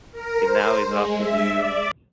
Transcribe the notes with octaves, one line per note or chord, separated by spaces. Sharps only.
A#4
C5
G#3
E5
D5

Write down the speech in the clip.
And now he's off to do.